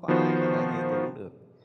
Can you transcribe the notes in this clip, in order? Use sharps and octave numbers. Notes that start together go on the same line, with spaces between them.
D#3 F3 B3 F#4 C5